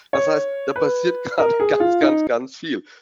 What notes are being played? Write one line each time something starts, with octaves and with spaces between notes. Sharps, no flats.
C#5
B4
A#4
G#4
F4
D#4